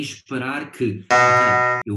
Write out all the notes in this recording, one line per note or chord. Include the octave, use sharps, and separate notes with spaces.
B2